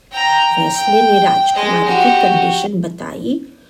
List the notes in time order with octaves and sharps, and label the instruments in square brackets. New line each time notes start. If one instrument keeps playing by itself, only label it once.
[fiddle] G5 A#5
G5
G#3 D#5
F#4 G4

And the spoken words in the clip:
Wesley ने राजकुमारी की कंडीशन बताई